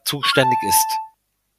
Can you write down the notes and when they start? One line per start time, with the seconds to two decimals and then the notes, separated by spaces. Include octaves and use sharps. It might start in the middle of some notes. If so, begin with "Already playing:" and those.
0.23 C#6
0.33 F6
0.43 A5